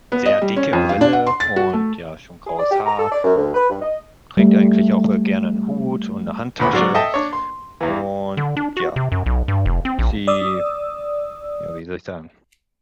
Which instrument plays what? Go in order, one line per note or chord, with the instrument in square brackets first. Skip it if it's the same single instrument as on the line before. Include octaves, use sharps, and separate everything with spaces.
[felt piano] B3
D#5
G3
C#4
F2
F5
D4
F#5
C6
A6
F#4
A3
[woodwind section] G#4
D5
G4
A#5
A4
D5
F#2
D2
B4
G2
D#5
[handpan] G3 A3
[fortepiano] D2 A#2 B3 B5
G#2 C#3 F#3 D5
A4 D#5 E5 G5 A5
D4 C#5
C6
E2 E3
[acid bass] D3
D4
F#4
C3
F#2
B1
G2
F1
C4
A#1
[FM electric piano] D5 D#6 E6